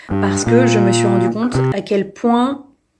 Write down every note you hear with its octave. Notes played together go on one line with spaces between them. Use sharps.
G2
A#2
C3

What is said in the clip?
parce que je me suis rendu compte à quel point